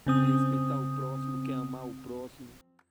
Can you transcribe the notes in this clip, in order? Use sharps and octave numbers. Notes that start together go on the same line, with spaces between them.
C#3 C4 D#6